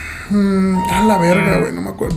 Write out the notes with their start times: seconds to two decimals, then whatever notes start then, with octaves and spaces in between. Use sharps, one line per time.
0.76 A#5
1.32 E3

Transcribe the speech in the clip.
mm, a la verga, güey, no me acuerdo.